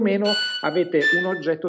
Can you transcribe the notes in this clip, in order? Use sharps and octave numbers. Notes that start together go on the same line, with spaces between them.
F#6
A6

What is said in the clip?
meno avete un oggetto